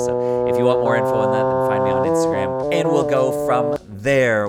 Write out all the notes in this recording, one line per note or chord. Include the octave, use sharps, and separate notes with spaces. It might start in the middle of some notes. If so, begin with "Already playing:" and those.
Already playing: B2
C3
E3
C3
D3
E3
D3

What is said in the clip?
So if you want more info on that, then find me on Instagram and we'll go from there.